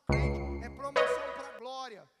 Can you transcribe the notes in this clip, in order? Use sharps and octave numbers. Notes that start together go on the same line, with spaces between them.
C#2 C7
B4 C#5 D#5